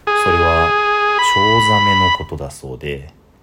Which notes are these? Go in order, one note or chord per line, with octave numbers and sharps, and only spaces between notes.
G#4
B5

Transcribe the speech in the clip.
それはチョウザメのことだそうで